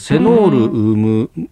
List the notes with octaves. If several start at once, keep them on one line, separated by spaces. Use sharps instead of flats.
G#3
B3
F3
G#3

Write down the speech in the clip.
セノールム